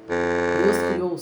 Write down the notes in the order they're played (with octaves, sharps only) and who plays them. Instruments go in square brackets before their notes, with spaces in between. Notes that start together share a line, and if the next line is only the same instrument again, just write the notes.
[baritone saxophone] F2